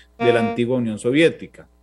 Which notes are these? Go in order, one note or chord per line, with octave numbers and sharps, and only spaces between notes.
A#3